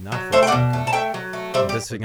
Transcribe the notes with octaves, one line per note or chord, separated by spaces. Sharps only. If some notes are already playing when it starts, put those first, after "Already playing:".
F#3
A3 C5 E5
G5
D5 F#5
B2
A3
A5
A3 E5 G5
F#3
A3
G3 C5 E5
G4